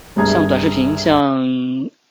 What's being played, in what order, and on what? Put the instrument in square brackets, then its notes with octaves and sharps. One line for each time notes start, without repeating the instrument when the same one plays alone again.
[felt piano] G1 C2 G2 G#4 A#5 G#6